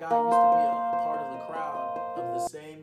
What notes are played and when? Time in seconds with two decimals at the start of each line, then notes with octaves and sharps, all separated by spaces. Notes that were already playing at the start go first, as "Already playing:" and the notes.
0.10 A#3
0.32 C5
0.52 C5
0.72 F5
0.93 C5
1.14 C5
1.34 D#5
1.55 C5
1.75 D#5
1.96 C5
2.16 F4